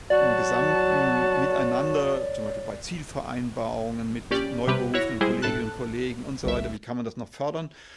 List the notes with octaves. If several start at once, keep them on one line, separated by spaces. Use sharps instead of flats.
F#3 F#4 C#5 D5 A5
A#1 C#4 G4 D5
C3 G3 G4 B4
E4 F#4 C#5 A#6
G3 G#3 E4 G#4 C5
G1 A2 A4 A5 F#6
G1 C2 E5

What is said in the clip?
im gesamten Miteinander, zum Beispiel bei Zielvereinbarungen mit neu berufenen Kolleginnen und Kollegen und so weiter, wie kann man das noch fördern?